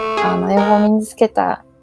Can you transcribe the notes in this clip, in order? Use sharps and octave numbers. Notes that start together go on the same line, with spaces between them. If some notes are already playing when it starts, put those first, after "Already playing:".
Already playing: A3
G#4
G#3 A#4